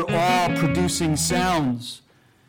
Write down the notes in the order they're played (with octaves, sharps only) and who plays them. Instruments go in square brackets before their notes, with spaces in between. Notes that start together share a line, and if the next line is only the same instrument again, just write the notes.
[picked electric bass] C#3 [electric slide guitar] G#3
[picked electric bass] A#3 [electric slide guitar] B3
[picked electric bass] E3 [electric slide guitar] C#4
[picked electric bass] E2
E2
E3
[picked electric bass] D#2 [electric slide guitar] B3